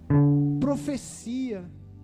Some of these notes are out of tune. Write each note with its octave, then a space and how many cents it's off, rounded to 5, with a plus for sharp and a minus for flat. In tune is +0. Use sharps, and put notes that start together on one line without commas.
D3 -35